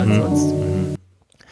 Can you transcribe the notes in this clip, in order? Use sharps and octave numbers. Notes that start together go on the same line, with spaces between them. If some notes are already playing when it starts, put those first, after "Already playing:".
Already playing: F#2 F#3 F#4
D#3 D#4
F#2
D3 D4